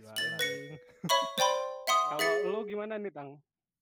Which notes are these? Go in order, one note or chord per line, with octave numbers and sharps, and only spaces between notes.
A6 F#7
B4 A#6 C#7
C#5 E5 B5 C#6
C5 D5 G5 B5 C6
E5 F#5 C6 D#6
G#4 E5 A6 C#7